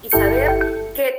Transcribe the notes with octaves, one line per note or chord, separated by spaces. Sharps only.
G1 E4 G4 A4 G6 C#7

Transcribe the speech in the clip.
y saber que